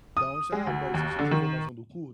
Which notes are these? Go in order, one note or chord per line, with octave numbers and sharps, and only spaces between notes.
D#6
G#3
D2
D#2
D3
D#3